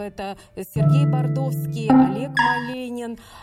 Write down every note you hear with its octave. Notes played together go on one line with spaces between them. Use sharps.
D3 E3 E5
C4
A#5 G#6